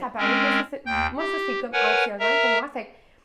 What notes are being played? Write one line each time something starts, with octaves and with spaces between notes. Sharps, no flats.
G#3 C4 C#4 A#4
D#2 G5 G6
G4
A#4 B4 C#5 F#5 G#5
A#4 E5 A#5